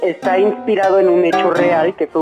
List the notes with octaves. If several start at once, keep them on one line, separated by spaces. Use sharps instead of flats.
B3 C4
D5
G3 E4 G4 C#5 F#5
B2 D#3 F3 D4 D#4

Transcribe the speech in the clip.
está inspirado en un hecho real, que fue